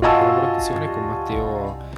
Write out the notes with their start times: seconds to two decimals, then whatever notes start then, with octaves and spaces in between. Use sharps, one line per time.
0.02 F4 F#4 D#5 G#5 A5 E6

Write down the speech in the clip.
una collaborazione con Matteo,